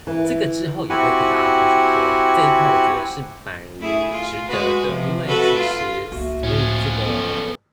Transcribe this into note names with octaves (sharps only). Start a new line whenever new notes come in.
E3
C4 E4 F#4 G4 F#5 G#5
A3 E4 G#4
F4
G#3 F#4 B4
C3 F3
F#4 A4 B4
F4
C#2 A#3 F#4 E5
A2 F3 C#4
F#3 B3 A4